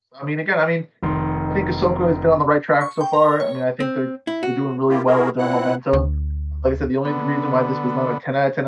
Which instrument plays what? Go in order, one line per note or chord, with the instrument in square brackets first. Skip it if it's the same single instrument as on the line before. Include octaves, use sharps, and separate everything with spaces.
[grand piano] F1 D#3 C6
[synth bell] C#6
G5
A#4
C#5
[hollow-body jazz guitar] C4
E4
F#4
[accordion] A#3 E4 F4 G4
E4 F#4 G#4 A#4
A#2 C4 E4 F#5 F#6
[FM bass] D2
[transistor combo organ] D3 B3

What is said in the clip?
I mean, again, I mean, I think Ahsoka has been on the right track so far. I mean, I think they're they're doing really well with their momentum. Like I said, the only reason why this was not a 10 out of 10